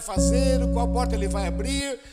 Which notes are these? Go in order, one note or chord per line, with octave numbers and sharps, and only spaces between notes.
B1 F3 C#4 C#5